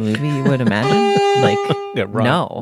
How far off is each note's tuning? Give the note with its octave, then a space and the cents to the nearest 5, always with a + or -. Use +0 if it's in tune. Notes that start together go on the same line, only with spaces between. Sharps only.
F4 -45
G4 +40